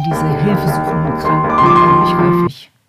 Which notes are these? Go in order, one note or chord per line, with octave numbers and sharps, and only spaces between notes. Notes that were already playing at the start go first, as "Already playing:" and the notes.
Already playing: G5
D#2
D3
D#2
D#2
D#2
D#2
D#2 C6
D#2
D6
C6
F3 D6
C6
D#2
F3
F3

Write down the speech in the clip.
diese hilfesuchenden Kranken nämlich häufig?